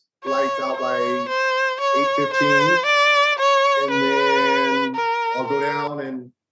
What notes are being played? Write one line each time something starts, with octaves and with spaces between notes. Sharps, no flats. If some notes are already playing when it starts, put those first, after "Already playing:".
C#5
C#5
C5
C#5
C5
D5
C#5
B4
A#4
A#4